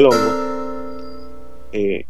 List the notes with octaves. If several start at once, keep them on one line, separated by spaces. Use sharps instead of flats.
C4 D4 A4 A#4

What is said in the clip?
Longo eh,